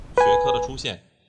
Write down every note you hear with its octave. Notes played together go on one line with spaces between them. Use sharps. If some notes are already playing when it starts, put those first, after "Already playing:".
B4 G#5